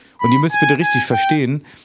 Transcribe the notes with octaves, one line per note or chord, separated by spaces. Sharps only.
B5
G#5
G#5
G5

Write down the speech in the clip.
Und ihr müsst bitte richtig verstehen,